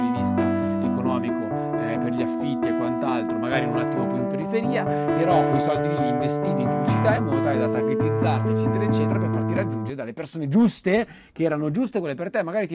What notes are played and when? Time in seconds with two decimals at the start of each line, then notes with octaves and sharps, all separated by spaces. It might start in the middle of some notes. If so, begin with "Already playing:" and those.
Already playing: B3
0.16 G2
0.38 E4
0.61 G2
0.84 B3
1.05 E4
1.28 E4
1.51 D3
1.73 E4
1.95 B3
2.18 E4
2.40 B3
2.62 E4
2.85 B3
3.07 E4
3.29 E4
3.52 D3
3.75 E4
3.96 G3
4.18 G3
4.41 G3
4.63 D3
4.86 D3
5.08 E4
5.31 D3
5.53 D3
5.75 D3
5.98 D3
6.20 D3
6.43 G3
6.65 D3
6.88 A2
7.10 A2
7.32 E4
7.54 A3
7.77 A3
8.00 A2
8.22 A2
8.45 A3
8.66 A2
8.89 A2
9.12 A2
9.33 E4
9.56 A2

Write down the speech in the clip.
di vista economico eh, per gli affitti e quant'altro, magari in un attimo più in periferia, però quei soldi lì li investivi in pubblicità in modo tale da targetizzarti eccetera eccetera per farti raggiungere dalle persone giuste che erano giuste quelle per te, magari ti